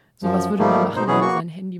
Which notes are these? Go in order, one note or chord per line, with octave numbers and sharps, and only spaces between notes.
F#2 F3
G#2 D#3 F3 G3 A3 A#3
B2 D#4 C5
B2 E3 B3 C#4 G#4
A#3 F#4 C#6